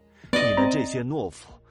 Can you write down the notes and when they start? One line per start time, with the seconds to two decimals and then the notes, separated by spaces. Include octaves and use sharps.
0.33 B3 D5 D#5
0.57 C4 A#5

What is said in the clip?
你们这些懦夫，